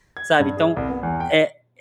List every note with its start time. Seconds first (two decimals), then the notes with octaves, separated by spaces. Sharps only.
0.17 G#6
0.40 G2
0.57 G#4
0.77 C2
0.89 B3
1.03 E2
1.20 G5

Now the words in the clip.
sabe? Então, é,